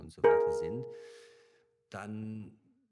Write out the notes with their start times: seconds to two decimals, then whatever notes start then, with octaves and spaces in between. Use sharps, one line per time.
0.24 G#4 A#4